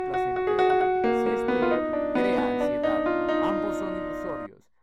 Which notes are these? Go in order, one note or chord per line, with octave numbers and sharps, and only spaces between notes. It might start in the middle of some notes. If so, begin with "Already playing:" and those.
Already playing: F#4
F#4
F#4
G#4
F#4
F#4
F#4
A#3
A#3
B3
F4
D#4
D4
B3
B3
D4
D#4
F4
D#4